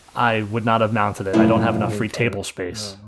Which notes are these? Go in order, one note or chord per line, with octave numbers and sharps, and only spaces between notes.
F#2 B2 F3 G#3 A3 E4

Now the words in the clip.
I would not have mounted it. I don't have enough free table space.